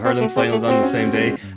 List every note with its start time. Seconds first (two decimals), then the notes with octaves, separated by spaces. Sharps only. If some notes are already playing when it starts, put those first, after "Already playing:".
0.05 C4 F#4
0.21 A3
0.36 C4 G#4
0.52 A3
0.68 C4 F#4
0.83 C#4
0.99 C4
1.14 G#3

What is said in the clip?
hurling finals on the same day. Mm.